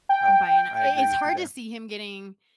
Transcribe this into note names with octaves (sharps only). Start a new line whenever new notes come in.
G5